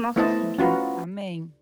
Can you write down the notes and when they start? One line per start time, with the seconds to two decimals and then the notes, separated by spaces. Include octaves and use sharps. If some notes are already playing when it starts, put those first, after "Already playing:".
0.16 A3 B3 E4 C5 D#5 A5
0.58 C#4 F4 F#4 B4 A#5